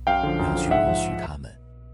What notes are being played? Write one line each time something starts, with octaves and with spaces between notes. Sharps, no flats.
F#2 F5 G5
D3 F3
F#2
D3 F3
G#2 E5 F#5
F3